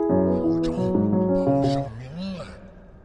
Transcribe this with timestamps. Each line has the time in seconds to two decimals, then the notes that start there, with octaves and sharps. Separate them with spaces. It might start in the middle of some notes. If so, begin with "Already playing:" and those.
Already playing: E4 G#4
0.09 F#2
0.26 B3
0.44 E3
0.61 B3
0.77 F#3
0.95 G#2
1.12 F#3
1.29 C#4
1.47 C#3
1.64 C#3